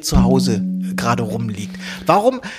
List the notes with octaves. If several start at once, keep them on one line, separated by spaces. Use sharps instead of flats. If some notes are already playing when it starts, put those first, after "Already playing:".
F#3 C#4